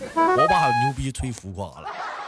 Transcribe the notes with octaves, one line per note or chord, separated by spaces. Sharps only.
E4
F#4
D#5
G#5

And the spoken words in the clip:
我把牛逼吹浮夸了。